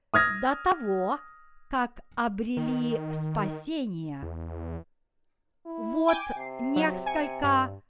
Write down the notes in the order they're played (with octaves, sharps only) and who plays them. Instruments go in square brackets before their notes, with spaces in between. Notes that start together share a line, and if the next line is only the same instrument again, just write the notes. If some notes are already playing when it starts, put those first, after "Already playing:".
[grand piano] D#6 F6 G#6 A#6
[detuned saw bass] D#3
E2
[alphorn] E4
[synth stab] G5 G#5 D6
[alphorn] C3 [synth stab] C7
[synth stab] F#3
G#5 C#7
G2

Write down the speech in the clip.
до того, как обрели спасение. Вот несколько